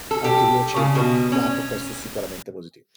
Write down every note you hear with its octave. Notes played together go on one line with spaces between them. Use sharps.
A4
G4
C#3
B2
C#4